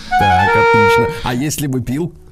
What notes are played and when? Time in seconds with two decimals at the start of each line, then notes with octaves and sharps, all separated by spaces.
0.12 F#5
0.21 G#5
0.29 F#5
0.38 A5
0.47 A#4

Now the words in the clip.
Так, отлично. А если бы пил?